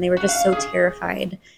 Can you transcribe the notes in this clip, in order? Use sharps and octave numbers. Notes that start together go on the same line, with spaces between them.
F#4
F5
F5
G#4